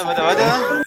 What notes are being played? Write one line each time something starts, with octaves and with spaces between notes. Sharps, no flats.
G5
G#4
C#5
B4
D4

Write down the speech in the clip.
Warte, warte, warte.